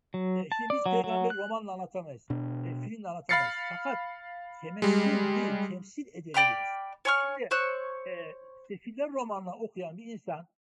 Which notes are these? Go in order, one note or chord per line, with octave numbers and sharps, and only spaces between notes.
F#3
A5
D5
F#3
F#3
F#6
B2 D4
F5 B5 F6 A6 C7 C#7
G3 G#3
D5 G5 B5 F6
C#5 G#5 C#6 F6
C5 C#5 E6 F#6